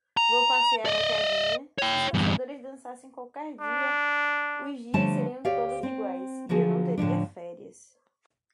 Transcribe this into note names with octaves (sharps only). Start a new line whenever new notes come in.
A#5
D5 D#5
C#5 G5
E2 G2
D4
D3 F3 G3 A3 C#5 A5
D2 G4 C#5 D5 F5
C4
D3 F3 F#3 F#4 G#4
A2 D3 F3 D4